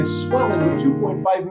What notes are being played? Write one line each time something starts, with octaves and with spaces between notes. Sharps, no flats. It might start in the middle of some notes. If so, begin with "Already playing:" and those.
Already playing: G2 D#3 A#3 F4
G4
F4
D#4
C#4
C3 D#3 G#3 A#3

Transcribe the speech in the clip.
is swelling with 2.5